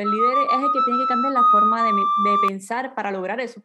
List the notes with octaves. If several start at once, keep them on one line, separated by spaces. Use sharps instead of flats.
E6
D#6
D6
D6
D#6
E6
E6
D#6
D6